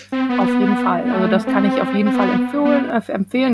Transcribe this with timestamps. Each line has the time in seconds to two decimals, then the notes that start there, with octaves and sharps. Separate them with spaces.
0.12 C4
0.29 B3
1.05 B3
1.13 A3
1.47 C4
2.06 C4
2.15 B3
2.65 B3